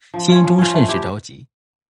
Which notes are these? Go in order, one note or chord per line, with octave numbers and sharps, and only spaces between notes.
F3
C#4 F4
F3
C#4 F4
A3
E4 G4